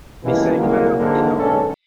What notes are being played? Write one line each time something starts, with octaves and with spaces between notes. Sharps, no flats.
C#2 G2 B2 D#3 E3 A#3
C2 C#3 F#3 G#3 A#3
G#2 D3 A#3
B1 D3 G#3 C#4 A4